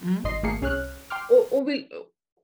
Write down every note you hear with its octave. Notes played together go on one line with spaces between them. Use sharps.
G#1 G2 D#5 C6 C7
G#1 A3 A#3 G#4 C7 C#7
C2 C#4 G#4 C#5 F6 F#6
G5 C6 D6 F6